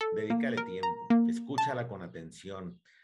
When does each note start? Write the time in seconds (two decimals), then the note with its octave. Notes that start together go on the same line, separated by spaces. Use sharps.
0.01 A4
0.30 A#3
0.57 A#4
0.83 A#5
1.10 A#3
1.58 A5